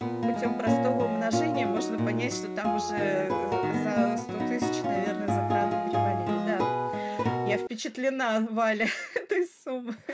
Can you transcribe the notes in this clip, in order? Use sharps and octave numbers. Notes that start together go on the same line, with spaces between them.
A#2 B3
A#3
F3 G#3
B3
A#2 A#3 C#4
F3 G#3
A#2 C#4 F4
C#4 F4
F#3
D#4 F#4
A#2
F#3
F2 F4 G#4
D#3 G#3
F2 G#4 B4
F#4 A#4
D#3 G#3
B3
B2 A#3
B3
F#3
B3 D#4
B2 D#4 F#4
C#4 F4
F#3
D#4 F#4
G#2 F4 G#4
F4 G#4
F3 G#3
F4 G#4
G#2 F4 G#4
F3 G#3
B2 G#4 B4
G#3
B4
B2 F#4 A#4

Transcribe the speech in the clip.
путем простого умножения можно понять, что там уже за 100 тысяч, наверное, затраты перевалили, да. Я впечатлена, Валя, этой суммой.